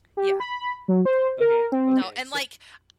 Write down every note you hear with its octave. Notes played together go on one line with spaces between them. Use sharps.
G4
B5
F#3
C5
A#4
C4